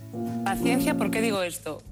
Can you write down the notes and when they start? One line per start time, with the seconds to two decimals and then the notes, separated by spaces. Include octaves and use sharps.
0.13 A#2
0.60 F3 C#4